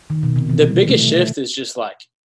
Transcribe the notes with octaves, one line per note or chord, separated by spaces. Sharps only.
D#3
B2
C3
E3
G3
A3